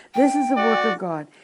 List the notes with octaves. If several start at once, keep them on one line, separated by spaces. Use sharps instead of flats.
G5
F#4 D5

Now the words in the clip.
This is the work of God,